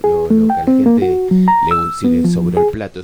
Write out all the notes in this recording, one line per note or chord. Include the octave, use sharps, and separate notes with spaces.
G#4
A3
G5
C4
A#3
F#4
F#3
A#5
E6
B3
F3
G#4